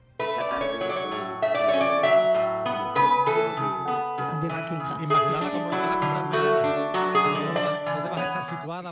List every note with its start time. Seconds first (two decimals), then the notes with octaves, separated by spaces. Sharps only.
0.19 A3 B4
0.40 D5
0.50 C#4
0.61 C#5
0.81 F#3 C#5
0.89 D5
0.96 C#5
1.11 A2
1.42 A3 E5
1.54 D5
1.68 C#4 C#5
1.81 D5
2.03 F#3 E5
2.34 A2
2.65 B3
2.95 C#3 B4
3.26 E3 A4
3.57 C#3
3.87 B3
4.18 C#3
4.49 E3
4.80 C#3
5.10 A3 G#4
5.41 D4
5.72 F#3 E4
6.02 D3
6.33 A3 F#4
6.64 D4
6.94 F#3 F#4
7.15 G#4
7.25 D3
7.35 D5
7.56 D4 D5
7.86 E3
8.17 B3 C#5
8.48 E3